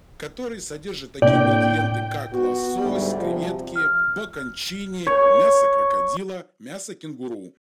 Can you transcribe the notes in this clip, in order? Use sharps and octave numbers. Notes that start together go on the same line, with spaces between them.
A2 C3 A#3 D4 D5 G5
B3 F#4
D2 G#2 G3
C3 F3
F6
C#5